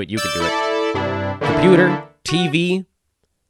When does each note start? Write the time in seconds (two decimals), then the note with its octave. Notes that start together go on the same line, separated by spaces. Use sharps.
0.17 D5 E6 G6 A6
0.40 E4 A4 D5
0.94 G2 C3 D4 E4
1.41 D3 E3 A#3 D4 E4 A4
2.28 F#4